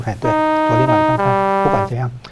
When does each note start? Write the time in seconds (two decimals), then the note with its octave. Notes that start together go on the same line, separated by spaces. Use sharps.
0.24 D#4
0.87 D#4
1.18 G3